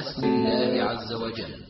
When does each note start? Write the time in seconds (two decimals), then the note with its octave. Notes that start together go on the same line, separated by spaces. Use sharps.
0.23 A3 C4 F#4 A4 A5
0.45 E5
0.59 B4
0.67 C5